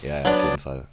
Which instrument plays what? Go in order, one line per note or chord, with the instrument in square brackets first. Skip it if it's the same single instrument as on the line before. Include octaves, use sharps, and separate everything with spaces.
[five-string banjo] F#3 B3 D4